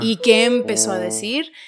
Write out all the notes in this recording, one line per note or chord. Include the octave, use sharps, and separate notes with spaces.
B4
A2